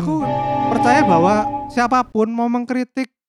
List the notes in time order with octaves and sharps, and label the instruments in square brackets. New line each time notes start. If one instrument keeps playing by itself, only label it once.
[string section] A2 C3 D4 [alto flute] G#5